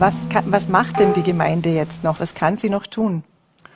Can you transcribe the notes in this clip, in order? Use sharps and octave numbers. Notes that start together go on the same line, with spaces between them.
E3 A#3 B3
G#4 G5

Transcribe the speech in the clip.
Was, was macht denn die Gemeinde jetzt noch? Was kann sie noch tun?